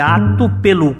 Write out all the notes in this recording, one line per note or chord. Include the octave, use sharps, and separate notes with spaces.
A2
G#3
G2